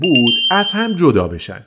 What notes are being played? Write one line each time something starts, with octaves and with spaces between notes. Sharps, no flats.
F7
F7
G7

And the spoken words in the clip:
بود از هم جدا بشن.